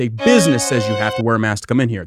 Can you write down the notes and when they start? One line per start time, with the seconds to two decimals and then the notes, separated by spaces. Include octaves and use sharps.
0.19 C#4 D#5
0.59 C5 F#5